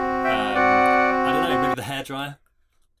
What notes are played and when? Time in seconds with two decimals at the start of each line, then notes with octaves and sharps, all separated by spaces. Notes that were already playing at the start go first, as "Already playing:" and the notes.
Already playing: C4 F#4
0.24 E5 G5
0.55 C4 F#4 D5 F#5
1.48 C4 F#4